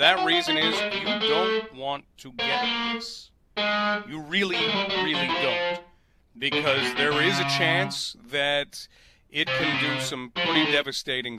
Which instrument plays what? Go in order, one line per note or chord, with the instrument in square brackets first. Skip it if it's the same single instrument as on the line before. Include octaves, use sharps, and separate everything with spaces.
[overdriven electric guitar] F4
F#4
F4
D#4
A3
G3
G#3
G3
G#3
A3
A#3
B3
A#3
G#3
A#3
A3
G#3
G3
G3
F#3
F3
E3
F3
D3
C3
A#2
B2
B2
C#3
C3
C#3
C3
F3
E3
D#3
D3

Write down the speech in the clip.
that reason is you don't want to get this. You really, really don't. Because there is a chance that it can do some pretty devastating